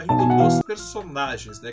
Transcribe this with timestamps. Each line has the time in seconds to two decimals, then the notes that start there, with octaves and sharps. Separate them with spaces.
0.09 B1 A5
0.19 B2 G#5
0.30 F#5
0.39 E3 F5